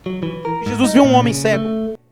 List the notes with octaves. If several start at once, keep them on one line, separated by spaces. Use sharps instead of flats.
F#3
E3
A#4
G#2
D#4
A#2
C#3
A3